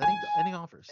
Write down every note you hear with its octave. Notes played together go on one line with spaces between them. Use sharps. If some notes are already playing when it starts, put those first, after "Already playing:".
G#5